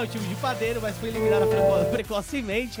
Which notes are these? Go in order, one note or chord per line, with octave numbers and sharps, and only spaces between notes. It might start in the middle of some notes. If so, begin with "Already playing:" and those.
Already playing: A#2
F3
A#2
F3
A#2 A3
F3 G3